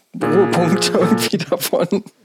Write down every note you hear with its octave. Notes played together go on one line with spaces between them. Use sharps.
A#2 G#4
F3
A#2 A4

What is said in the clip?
Ruhepunkt irgendwie davon.